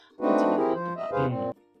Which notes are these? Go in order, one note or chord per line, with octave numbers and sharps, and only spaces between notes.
A3 C4 D4 D#4 F#4 B4
C4 E4 G4 G#4 A#4
F3 C5
D#5 E5
E2 C3 G#4 B4 C5 F5
A#2 C4